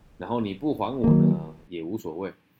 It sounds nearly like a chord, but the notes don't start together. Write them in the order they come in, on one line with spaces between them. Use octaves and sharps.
A#3 D#3 F#3